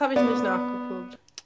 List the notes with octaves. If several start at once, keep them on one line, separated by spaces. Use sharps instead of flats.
B3 D5